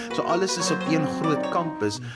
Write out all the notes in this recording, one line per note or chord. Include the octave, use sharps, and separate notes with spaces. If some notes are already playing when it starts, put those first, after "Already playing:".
Already playing: A#3
F#4 B4
A#4
F#4
B4
F#3 C#5
C5
C5
C4 C#5
C4
D5
D#4
C#5
D#4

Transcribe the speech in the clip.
So alles is op een groot kampus.